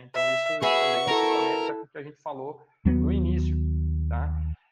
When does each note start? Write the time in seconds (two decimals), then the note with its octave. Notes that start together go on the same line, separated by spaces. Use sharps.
0.15 E5
0.62 F#4 G#4 B4 E5 C#6
1.08 E4 A4 A#4
2.85 D#2 F#3 B3